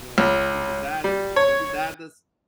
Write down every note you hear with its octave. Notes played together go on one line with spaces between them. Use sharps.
C#2
G3
C#5